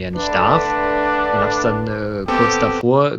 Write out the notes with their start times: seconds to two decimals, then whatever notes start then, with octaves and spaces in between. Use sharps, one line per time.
0.16 D3 A3 D4 B4
2.28 B3 C4 G4 A4